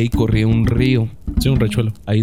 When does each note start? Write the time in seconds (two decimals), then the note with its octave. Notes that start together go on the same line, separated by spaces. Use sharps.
0.13 D4
0.33 C4
0.51 D4
0.64 C4
0.77 D4
1.28 D4
1.37 B3
1.46 A3
1.55 G#3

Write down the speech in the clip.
ahí corría un río. Sí, un rechuelo. Ahí